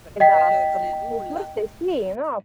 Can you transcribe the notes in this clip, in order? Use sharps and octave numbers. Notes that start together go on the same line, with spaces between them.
D#5 G5 B6